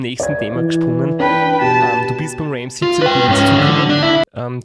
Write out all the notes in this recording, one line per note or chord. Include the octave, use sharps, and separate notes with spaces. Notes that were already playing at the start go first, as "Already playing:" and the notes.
D5 G#6
E3
D4 B4 G5
B2 G4 A5
F4
B4 G5
G#2 C#4
D3
D4
E4